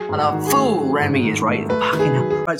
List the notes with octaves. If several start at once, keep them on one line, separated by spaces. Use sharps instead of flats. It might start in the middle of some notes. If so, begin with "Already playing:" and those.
Already playing: F#3 G#4
G#2
F#4
D#3
G#4
A3
F#3
G#2
D#3
A3
A3 B4
D#3
G#4
F#3
G#4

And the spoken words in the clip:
and a fool Remy is, right? Fucking hell. Right,